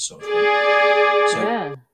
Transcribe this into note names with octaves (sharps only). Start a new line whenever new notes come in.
G#4 D5